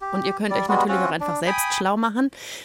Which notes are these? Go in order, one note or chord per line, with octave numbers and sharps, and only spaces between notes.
G4
G3 D5
G3 G#3 B3 F#4
C4 C#4 F4 F#4
D4
G5 G#5 B5 D#6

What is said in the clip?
Und ihr könnt euch natürlich auch einfach selbst schlau machen.